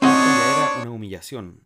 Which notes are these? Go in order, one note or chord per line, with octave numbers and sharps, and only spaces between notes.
C4 D4 C#5 D#5 F#5